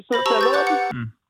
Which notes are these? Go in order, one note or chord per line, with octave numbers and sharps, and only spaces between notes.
C5 B5 A#6
G4 A5 A#5 C#6 E6
B4 G6 A6
F#5 D6 F#6 A6
F#5 C#7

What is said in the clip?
besiddelse af våben. Mm.